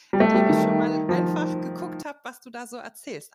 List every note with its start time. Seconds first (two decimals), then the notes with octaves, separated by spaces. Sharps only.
0.13 G3
0.20 A3
0.34 G3
0.49 D#3
1.09 F3